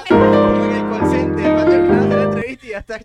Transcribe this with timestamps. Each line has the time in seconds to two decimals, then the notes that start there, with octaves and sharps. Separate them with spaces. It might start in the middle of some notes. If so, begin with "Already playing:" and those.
0.10 G#1 G#2 F3 G#3 A#4
0.21 C5
0.33 D5
0.44 C5
1.00 F2 D#3 G3
1.45 D#4
1.67 F4
1.89 G#1 G#2 D#3 A#3 G4
2.11 D5